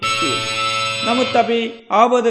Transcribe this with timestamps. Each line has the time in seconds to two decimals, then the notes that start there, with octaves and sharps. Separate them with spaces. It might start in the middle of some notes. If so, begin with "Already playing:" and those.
0.03 A4 C#5 E6